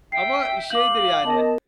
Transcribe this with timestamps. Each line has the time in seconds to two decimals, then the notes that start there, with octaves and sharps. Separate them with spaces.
0.12 E5 G5 C7
0.70 F5 D6 G6 F#7
1.24 B3 A#4 D#5 A5